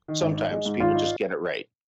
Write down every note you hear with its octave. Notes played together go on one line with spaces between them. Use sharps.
D#3
G#1
D#4
G#3
G#2
G#1 F4
D#4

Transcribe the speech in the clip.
Sometimes people just get it right.